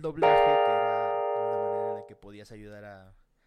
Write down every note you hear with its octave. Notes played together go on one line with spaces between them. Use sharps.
G#4 A#4 D5 F5 G5 A#5